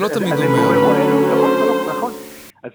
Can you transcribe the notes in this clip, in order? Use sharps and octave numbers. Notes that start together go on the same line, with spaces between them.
D3 F#3 A3 C#4 B4
C5